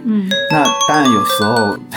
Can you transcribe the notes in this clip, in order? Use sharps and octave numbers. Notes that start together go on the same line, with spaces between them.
C#5
A5
C#6
C#6
G#6
D6
C5
F#6
F#6